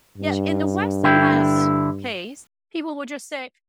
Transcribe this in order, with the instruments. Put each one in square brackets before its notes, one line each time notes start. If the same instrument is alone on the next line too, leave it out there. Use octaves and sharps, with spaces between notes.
[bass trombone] G2
[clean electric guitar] D3 E4 G5